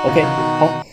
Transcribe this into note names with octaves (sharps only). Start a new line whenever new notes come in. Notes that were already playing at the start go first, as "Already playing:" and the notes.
Already playing: D#4 F#4
A#2 C#3
C#3 E3
B2 D#3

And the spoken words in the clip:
OK，好。